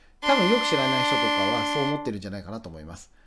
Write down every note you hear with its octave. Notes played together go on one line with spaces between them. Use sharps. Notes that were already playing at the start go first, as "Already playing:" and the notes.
D4 C6